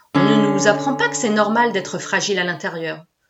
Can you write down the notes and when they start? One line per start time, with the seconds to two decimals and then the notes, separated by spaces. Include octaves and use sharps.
0.15 D3 C#4